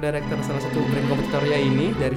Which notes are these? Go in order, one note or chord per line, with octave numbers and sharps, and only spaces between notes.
C3 G#3 B3 B5
A5
C5
B4
C3 G#3 B3 A4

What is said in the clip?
director salah satu brand kompetitornya ini dari